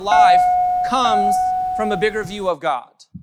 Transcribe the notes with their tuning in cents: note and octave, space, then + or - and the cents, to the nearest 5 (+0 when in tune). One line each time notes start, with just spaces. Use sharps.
F#5 -35
F#5 +0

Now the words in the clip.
life comes from a bigger view of God.